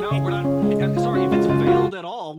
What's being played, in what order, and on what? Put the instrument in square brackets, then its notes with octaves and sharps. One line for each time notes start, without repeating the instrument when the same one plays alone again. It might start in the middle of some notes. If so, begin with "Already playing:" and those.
Already playing: [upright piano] G#4
[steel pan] C#3
F4
C#4
G#3
C#3
F4
[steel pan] C#4 [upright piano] F#4
[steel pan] G#3 [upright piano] F4
[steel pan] C#3 [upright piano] F4
[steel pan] F4 [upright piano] F#4